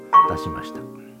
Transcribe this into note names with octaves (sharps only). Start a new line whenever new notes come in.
A#5 C#6